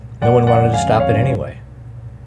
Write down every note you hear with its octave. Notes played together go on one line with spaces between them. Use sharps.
F2 D3 G#3 C#4 D5 F#5
D5 F#5
F5 G#5
C#5 F5